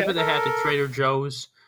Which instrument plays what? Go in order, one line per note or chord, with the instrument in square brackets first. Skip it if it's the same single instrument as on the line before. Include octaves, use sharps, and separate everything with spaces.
[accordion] A4 A#4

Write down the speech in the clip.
Tip of the hat to Trader Joe's.